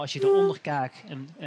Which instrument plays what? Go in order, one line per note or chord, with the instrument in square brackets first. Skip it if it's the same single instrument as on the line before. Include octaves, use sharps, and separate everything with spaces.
[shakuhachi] G4